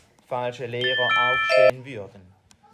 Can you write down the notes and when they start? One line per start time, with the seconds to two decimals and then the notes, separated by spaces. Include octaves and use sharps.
0.81 A6 G7
1.10 E6 D7
1.50 C5 D#5 E5